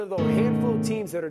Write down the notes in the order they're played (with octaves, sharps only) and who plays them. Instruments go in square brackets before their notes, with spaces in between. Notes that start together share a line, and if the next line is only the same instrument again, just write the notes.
[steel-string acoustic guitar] G#2 B2 D#3 A3 C#4 D#4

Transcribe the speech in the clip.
of the handful of teams that are